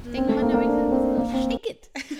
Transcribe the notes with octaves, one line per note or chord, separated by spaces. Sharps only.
C4
A3
A#3
A#3
D4
C4
A#3
C4